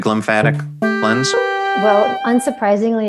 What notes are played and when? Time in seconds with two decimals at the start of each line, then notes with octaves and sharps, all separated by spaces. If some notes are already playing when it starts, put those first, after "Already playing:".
0.43 D3
0.82 A3 G4
1.34 A#4 B4 G5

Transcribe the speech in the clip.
glymphatic cleanse? Well, unsurprisingly,